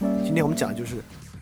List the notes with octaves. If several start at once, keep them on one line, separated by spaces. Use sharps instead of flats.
G3 A#3 C#4 D5 E5